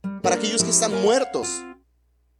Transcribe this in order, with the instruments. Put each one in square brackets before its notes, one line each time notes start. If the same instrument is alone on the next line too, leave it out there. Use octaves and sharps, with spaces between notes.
[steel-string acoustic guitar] G3
G3 A#3 C4 D4 A4 A#4
F3 G#3 C4 E4 G4
A#3 F4 C#5 E5 G#5
C#5 F5 F#5
C4 F4